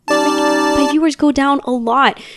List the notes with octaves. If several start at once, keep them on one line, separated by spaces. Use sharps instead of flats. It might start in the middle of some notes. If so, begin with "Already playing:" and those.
G3 C#4 D#4 D5 A5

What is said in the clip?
like my viewers go down a lot.